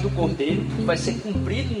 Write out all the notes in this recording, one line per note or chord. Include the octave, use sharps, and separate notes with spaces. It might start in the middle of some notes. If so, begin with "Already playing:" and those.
Already playing: C2 C3
G3
D2 C3 G3
A3
A#3
F2 C3 C4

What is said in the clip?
do cordeiro, que vai ser cumprido no